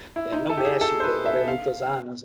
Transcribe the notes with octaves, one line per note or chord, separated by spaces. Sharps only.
E4
D#4
A4
G4
G#4
A4
C5
B4
E5
F5